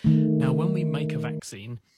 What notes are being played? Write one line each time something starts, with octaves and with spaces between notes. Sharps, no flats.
D#3 A3